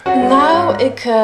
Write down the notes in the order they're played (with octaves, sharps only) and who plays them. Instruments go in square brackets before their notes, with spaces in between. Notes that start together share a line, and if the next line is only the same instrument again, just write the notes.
[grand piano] C#4 F#4
G#3
C#4
G#2
G#2